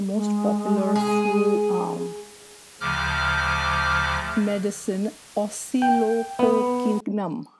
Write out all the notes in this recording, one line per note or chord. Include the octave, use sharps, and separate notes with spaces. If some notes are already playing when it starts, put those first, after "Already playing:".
G#3
G#4
D2 C#3 F3 D6 F6 G6
G5
B3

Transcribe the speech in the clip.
most popular flu um, medicine, oscillococcinum.